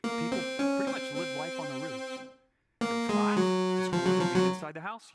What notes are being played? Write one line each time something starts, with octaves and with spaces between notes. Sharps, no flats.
A#3
C4
C#4
C4
C4
A#3
G#3
F#3
F3
F#3
F3
F#3